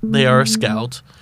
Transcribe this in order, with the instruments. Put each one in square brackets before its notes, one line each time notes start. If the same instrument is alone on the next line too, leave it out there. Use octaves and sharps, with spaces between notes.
[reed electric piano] A3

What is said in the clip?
they are a scout,